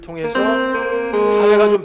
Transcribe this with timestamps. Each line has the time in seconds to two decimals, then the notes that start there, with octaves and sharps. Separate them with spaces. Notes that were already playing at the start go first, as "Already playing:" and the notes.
0.24 A#3
0.35 C4
0.74 A#3
1.13 G#3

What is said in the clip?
통해서 사회가 좀